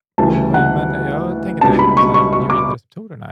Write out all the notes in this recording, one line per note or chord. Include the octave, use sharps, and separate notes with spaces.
D2 C#3 E3 G3 A5
F#5
C#2 B2 G3 D4 A5
B5
C#6
C#6
C#6
D6